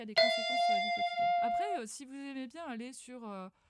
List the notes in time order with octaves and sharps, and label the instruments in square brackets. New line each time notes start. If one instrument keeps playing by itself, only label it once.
[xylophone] E5 [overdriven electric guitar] F5